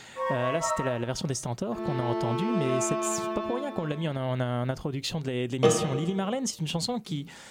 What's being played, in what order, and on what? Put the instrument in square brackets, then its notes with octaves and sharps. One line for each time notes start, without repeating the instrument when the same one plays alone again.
[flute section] C5 A#5 C#6
E5 C#6
D#5 A#5 E6
[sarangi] A3 [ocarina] F4
[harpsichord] A#2 D#3 D#6